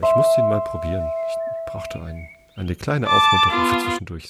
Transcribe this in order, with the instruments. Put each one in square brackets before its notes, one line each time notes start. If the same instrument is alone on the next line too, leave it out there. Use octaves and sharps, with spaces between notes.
[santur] E5 C6
[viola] A5 D6
B3 F4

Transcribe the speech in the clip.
Ich musste ihn mal probieren. Ich brauchte einen, eine kleine Aufmunterung für zwischendurch.